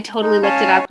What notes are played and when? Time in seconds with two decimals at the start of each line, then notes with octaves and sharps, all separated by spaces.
0.21 G#3 D#4
0.43 C#4 C#5 F5 G#5 A5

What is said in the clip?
totally looked it up